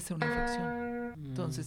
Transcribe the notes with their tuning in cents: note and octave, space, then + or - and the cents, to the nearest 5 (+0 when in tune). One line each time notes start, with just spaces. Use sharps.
A#3 +40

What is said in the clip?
ser una infección. Entonces